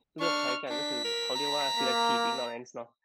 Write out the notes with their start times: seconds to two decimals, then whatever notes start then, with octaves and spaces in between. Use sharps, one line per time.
0.20 D4 C#6 F6
0.70 D4 B6
1.04 A#4
1.36 A#5
1.77 A#3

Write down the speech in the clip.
เลือกใช้กันก็คือเขาเรียกว่า selective ignorance เนาะ